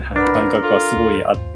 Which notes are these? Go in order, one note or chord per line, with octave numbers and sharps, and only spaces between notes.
D4 A#4 B4 F#5 B5
F4 A4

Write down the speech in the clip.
感覚はすごいあっ